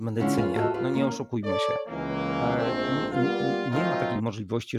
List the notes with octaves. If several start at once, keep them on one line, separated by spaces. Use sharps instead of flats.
D3 G#3 B3 C#4 E4 F4
F4 G#4 B4 C#5 F5
F4 F#4 A4 A#4 D#5 E5
F4 G4 B4
D#3 A#3 C#4
A4 C#5 D5
C#2 E3 A#3
A#1 G#2 A3 C4
G3 A#3 B3 F4
D#3 F#3 A3 C4 D#4 F4